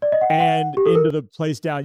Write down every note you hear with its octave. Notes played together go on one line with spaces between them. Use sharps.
D5
D#5
F#5
G5
F#5
G4
A4
A#4